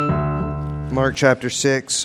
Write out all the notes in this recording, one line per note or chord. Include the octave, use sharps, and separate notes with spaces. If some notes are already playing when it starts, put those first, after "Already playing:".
Already playing: D3 E6
D2
D2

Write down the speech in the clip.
Mark chapter 6.